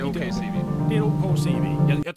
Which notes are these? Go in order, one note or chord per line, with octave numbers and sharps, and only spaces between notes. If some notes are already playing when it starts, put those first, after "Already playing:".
Already playing: F3 A3
G3 A#3
D3 F3
D3
C3 D#3
A#2 D3
F3
C3 D#3
D3 F3